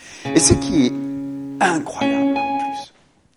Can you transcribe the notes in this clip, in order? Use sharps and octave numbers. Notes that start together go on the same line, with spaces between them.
C#3
C#4
G#5